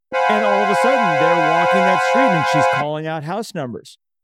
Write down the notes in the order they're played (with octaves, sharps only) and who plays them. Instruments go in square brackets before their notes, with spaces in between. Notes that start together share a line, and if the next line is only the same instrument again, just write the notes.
[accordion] C5 F5 F#5 G#5 B5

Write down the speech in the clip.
And all of a sudden they're walking that street and she's calling out house numbers.